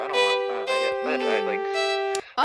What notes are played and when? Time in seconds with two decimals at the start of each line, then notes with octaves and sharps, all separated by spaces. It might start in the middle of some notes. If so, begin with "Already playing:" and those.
Already playing: G4
0.14 B4
0.67 G4 C5
1.20 A4
1.75 E5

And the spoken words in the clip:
I don't want. Uh, yeah, that I Mm. like. Oh.